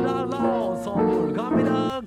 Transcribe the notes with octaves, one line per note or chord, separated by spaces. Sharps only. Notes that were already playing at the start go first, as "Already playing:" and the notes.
Already playing: A#2 F3 C4 F#4 A#4
A#3 F4 A#4 C#5
F#3 A#3 D#4 A4
A#2 F3 A3 D#4